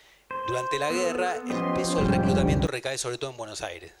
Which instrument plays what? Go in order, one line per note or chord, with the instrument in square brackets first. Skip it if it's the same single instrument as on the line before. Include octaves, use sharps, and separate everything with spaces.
[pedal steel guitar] C5
[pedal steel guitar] B3 [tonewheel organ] A4
[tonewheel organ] F3 C#4 [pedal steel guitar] B3 G4 D#5 [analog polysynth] C6
[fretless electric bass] F1 [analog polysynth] G#2 G3 [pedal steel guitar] G5
[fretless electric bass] C2 F#2 D3